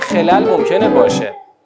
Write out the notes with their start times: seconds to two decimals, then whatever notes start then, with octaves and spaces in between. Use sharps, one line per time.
0.10 D3 G3 G#3 D4
0.31 F#3 G3 C4 D#4 E4 F#4
0.45 A4 C#5 F5 F#5
0.58 G4 G#4 A#4
0.80 G3 B3 C#4 D#4 B4
1.06 C#3 F#3 G3 C4 D4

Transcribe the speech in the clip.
خلل ممکنه باشه.